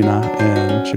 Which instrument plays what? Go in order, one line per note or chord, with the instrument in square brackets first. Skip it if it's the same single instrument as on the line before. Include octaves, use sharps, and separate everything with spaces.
[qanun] F#3
D4
C5
F#4
C#4